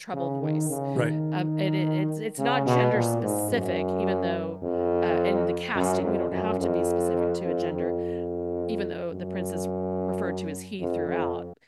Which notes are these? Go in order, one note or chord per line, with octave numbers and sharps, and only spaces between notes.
C#3
D#3
C#3
D#3
C#3
B2
A#2
G#2
F#2
F2
F#2
F2
F#2
F2
F2
F2
F#2
F2
F2